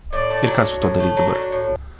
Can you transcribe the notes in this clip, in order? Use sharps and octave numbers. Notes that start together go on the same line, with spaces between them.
A2 D5
A3
F#3
D4
A2
A3
F#3
D4
A2